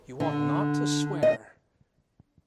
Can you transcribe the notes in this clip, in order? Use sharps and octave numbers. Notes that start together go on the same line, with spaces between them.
D3
D#5